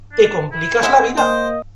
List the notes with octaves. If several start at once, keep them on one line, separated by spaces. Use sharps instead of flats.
D4
E4
G#3 E5 F#5
A#3 C5 D#5 G5